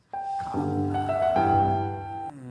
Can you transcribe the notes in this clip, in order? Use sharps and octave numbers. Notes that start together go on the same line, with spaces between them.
G5
G2 D3
F#5
E5
F#5
G2 E3 G5